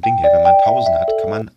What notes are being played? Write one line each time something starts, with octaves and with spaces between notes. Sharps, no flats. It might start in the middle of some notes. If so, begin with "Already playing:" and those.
G5
D5
G5
E5
E5
A4